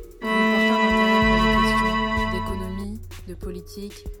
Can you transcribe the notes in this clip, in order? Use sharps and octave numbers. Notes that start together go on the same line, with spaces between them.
A3 B5